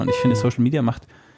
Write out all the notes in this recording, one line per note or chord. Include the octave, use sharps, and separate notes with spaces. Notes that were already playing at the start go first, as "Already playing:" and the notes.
B4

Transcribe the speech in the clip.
Und ich finde, mhm. Social Media macht,